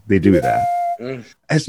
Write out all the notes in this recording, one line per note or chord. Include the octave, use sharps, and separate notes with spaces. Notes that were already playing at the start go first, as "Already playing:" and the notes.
F4
C5
F5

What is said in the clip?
they do that. Mm. As